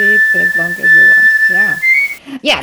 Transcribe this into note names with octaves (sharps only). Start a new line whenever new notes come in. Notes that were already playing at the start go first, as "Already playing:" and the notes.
Already playing: A6
A6
C7
C#7